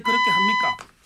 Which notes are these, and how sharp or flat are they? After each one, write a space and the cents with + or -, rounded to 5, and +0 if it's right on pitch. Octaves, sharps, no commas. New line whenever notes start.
B5 +25